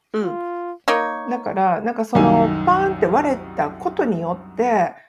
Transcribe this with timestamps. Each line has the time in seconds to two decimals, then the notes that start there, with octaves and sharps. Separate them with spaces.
0.23 F4
0.88 A#3 D#4 C#5
2.15 C2 F#2 D#3 D#4 G#5